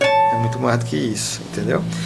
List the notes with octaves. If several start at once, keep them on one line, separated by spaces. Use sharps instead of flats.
C#5 A5